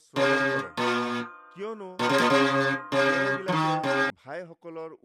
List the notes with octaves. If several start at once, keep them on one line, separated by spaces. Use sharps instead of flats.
C3
A#2
A#2
C3
A#2
C3
C3
F3
D#3
C3